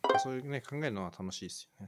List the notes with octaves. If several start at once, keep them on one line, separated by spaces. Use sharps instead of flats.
B5
C5
G5